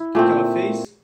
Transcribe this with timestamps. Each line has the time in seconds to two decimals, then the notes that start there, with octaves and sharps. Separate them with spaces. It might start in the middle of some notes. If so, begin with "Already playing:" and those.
Already playing: E4
0.15 A#2 A3 C4